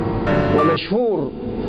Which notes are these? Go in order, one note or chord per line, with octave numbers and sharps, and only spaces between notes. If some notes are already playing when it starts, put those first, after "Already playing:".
Already playing: A2 F3 A#3
G2 D3 F#3
D6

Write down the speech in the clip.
ومشهور.